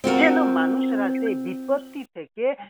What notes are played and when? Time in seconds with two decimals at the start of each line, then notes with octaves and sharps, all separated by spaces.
0.04 C4 F4 F#4 A#4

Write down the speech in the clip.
যেন মানুষরা সেই বিপত্তি থেকে,